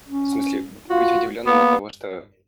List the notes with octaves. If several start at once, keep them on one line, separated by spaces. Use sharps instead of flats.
C#4
F4 F#4
A#3 B3